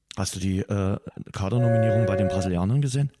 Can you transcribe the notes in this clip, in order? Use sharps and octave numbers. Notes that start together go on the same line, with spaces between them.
F#4 C#5 F5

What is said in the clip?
Hast du die äh, Kadernominierung bei den Brasilianern gesehen?